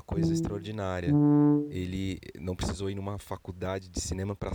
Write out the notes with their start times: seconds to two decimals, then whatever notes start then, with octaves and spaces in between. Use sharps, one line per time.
0.16 E3
1.07 D3